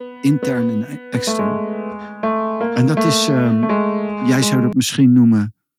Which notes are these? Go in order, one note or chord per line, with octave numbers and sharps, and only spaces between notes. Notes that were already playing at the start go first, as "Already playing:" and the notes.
Already playing: B3
B3
B3
A3
G#3
A3
A#3
A3
A3
G#3
G#3